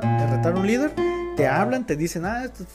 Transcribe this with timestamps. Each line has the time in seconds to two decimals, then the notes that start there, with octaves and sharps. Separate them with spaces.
0.02 A#2
0.56 G4
0.97 F4
1.38 B2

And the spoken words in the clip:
a retar un líder, te hablan, te dicen, ah,